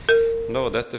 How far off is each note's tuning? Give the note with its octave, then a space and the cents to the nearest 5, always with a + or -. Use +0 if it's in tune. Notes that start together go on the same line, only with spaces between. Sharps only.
A#4 -30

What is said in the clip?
Når dette